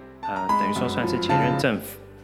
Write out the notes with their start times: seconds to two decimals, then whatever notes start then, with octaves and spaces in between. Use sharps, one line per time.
0.23 A5
0.36 A#5
0.49 G#3 B5
0.76 F#2
1.03 F3
1.29 C#3 A5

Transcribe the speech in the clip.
呃，等于说算是前任政府